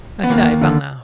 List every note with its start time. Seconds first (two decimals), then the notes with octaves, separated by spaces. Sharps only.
0.23 B3
0.30 D#2 A#3
0.61 D3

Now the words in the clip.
那下一棒呢？